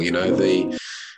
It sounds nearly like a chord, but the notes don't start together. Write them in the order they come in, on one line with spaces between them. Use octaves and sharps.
C#4 E4 B3 C5 D#4